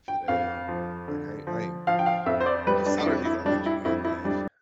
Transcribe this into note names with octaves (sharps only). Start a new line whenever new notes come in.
G5
F2 F5
F3
D3
F3
F3 F5
G5
F5
F2 E5
C5
D5
G3 B4
D4
D4
F2 E4
E4
G3 D4
E4
F2 E4
E4
G3 D4